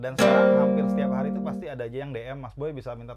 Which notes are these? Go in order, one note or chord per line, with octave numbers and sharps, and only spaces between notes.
G3 A#3 C4